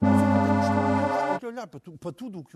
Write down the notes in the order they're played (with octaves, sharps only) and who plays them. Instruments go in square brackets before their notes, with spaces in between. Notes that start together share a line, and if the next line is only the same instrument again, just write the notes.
[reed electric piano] G2 G#3 C4 [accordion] C#3 D4